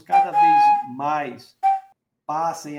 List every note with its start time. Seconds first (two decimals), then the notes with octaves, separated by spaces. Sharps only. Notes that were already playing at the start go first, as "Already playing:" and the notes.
0.12 G5
0.34 G#5
1.63 G5